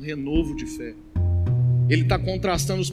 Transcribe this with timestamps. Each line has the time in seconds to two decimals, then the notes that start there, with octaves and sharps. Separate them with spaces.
0.35 D#4
1.16 F2
1.46 B2
2.10 A#1
2.55 C#3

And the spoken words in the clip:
renovo de fé. Ele está contrastando os